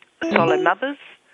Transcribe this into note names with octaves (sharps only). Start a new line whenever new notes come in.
E4
G#3
C#3
F#4